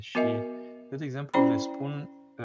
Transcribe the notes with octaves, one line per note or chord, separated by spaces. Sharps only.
B3 F#4 A#4 D#5 E5 G#5
C#4 E4 C5 D5 G5 B5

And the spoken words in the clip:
Și eu, de exemplu, le spun,